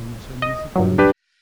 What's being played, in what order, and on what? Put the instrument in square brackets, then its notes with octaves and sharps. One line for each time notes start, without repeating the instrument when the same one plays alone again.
[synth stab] D#5
G2 A#2 F#3
[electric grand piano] D4 G4 B4